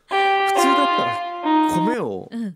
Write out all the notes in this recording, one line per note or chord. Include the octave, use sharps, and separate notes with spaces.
G4
F4
D#4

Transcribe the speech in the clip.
普通だったら米をうん。